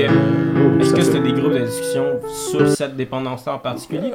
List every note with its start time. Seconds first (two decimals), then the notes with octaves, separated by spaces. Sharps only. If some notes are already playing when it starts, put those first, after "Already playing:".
0.08 C#3 E3
0.55 C#3 E3
0.80 G4
1.16 A4
1.44 A4
1.52 B4
2.23 A4
2.47 F#4
2.59 D3 G4